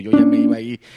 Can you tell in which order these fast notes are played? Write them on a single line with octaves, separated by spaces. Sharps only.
D4 C#4 A#3